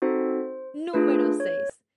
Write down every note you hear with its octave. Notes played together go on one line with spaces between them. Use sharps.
C4 D#4 F#4 A4 C5
A3 D4 F4 G#4 B4
C#5